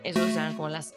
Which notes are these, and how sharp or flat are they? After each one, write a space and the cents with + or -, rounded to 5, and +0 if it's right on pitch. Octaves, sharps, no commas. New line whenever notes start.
A3 +0 F#4 +0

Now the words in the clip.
esos serán como las